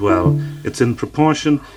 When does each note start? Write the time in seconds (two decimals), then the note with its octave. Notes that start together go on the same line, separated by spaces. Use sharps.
0.09 E4
0.26 D3